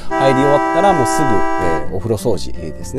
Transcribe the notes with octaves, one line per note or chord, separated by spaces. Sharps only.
E4 G4